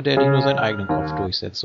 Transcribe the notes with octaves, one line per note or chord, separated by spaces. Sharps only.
C#3
F6
D#2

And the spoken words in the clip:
der nicht nur seinen eigenen Kopf durchsetzt.